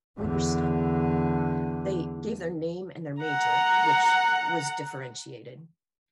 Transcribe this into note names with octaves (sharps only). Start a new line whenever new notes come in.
E2 D3
F#5 A#5